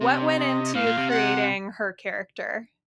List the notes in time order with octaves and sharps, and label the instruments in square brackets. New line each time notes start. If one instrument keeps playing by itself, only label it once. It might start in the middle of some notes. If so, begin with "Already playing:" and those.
Already playing: [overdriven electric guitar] C3 [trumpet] C5
[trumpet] D#5
[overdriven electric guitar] A2 [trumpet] F5
[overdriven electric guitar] A#2
C3
[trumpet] F#5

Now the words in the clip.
What went into creating her character?